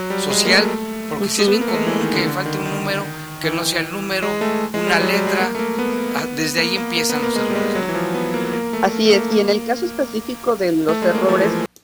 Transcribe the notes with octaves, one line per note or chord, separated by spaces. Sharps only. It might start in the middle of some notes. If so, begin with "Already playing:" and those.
Already playing: F#3
G3
G#3
A#3
A3
B3
A#3
A3
G#3
E3
D#3
D3
D3
D#3
D#3
E3
G#3
A3
G#3
G3
F#3
G3
G#3
A#3
A3
A#3
B3
A#3
A#3
A#3
B3
A#3
G#3
G3
G#3
F#3
E3
F3
B3
A#3
A#3
A3
A3
A#3
A#3
A3
G#3
A#3
F3
E3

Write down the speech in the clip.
Social, porque si es bien común que falte un número, que no sea el número, una letra, desde ahí empiezan los errores, ¿no? Así es, y en el caso específico de los errores